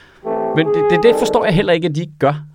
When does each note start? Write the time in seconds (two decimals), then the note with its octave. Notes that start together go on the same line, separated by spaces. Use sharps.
0.24 E3 A3 C4 G4
0.65 G#4
1.05 D#3 G3 C4 A4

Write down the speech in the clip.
Men det, det, det forstår jeg heller ikke, at de ikke gør.